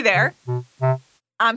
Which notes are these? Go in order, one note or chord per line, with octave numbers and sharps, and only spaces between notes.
C#3
B2
C3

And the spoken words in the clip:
there, I'm